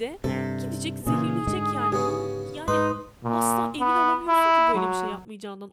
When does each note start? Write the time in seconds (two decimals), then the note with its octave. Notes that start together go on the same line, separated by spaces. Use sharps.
0.24 G2 C3 A4
1.07 A#2 C#3 E3 G#4
1.47 G#2 D3 G#3
1.92 C#3 B3 C#4 G4
2.68 G#2 D#4 B4 C6
3.24 A#2
3.80 B3
4.28 E4
4.75 F#3